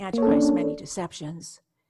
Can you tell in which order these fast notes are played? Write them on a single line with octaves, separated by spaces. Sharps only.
A#3 C#5 A4 C#4 D4